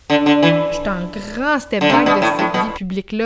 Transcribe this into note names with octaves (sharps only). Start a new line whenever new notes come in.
D3
D3
E3
D3
C3
B2
A2
A2
B2